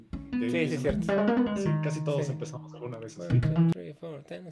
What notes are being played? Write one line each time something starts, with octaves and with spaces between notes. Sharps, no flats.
C#4
B3
A#3
E3
G3
G#3
A#3
B3
G#3
G3
D#3
B2
D#3
E3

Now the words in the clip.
Sí, sí, es cierto. Sí, casi todos Sí. empezamos alguna vez One, así. two, three, four, ten.